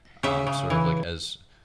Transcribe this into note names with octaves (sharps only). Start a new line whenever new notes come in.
C#3 E5
C#3
E3